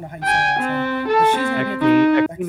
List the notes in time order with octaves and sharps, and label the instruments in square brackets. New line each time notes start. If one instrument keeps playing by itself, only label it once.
[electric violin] G5 G#5
C4
A4
C4
D#4